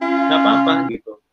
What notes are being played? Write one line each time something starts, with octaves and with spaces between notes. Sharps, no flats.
C#4 F4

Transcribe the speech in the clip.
Nggak apa-apa gitu.